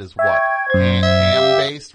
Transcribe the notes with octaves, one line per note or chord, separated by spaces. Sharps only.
E5 G5 C#6 G#6
F#2 C5 G#6
E5
G4 F5